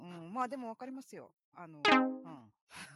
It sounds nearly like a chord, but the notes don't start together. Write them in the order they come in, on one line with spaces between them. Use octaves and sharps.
G#4 D#4 C4